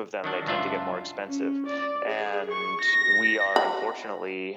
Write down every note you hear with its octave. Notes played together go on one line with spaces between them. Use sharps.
D#3 F#3 D4
C#2 F#2 D4 F4 E5
C#4
D5
G#4
C#6
A#6
B5